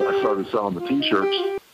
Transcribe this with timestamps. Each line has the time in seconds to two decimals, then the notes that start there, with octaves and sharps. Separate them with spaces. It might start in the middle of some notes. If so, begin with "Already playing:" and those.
Already playing: G4
0.79 F4
1.00 D#4
1.21 G4
1.38 F4
1.43 G4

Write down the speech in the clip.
I started selling the T-shirts